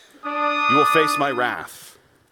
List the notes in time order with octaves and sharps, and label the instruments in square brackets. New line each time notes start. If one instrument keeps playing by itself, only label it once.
[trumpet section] D4 [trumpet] D#6